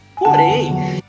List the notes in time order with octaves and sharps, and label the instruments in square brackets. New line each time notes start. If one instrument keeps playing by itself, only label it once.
[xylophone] G#5
[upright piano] D3 [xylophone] F#5 A5
[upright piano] E2
F#3